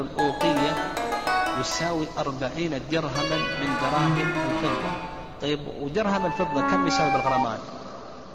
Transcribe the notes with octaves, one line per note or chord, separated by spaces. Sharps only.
G#5
D4
A3
F#3
A#3
G#4
F#4
E4
B5
C#5
B4
F#2
C#4
B3
D#3
F4
D#4
G#2
B2
F3
A5
C#4
G5
A#5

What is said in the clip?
الأوقية يساوي أربعين درهما من دراهم الفضة. طيب ودرهم الفضة كم يساوي بالغرامات؟